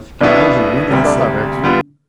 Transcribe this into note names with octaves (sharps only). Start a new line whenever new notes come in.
B1 B2 B3 D4 E4
D2 C3 G3
D3 G3 B3 F4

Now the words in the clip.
Fico imaginando, né? Exatamente.